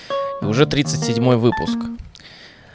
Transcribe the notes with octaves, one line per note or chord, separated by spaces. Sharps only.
C#5
D2
D#2
A#3
A5
A#3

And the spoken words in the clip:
И уже 37-й выпуск.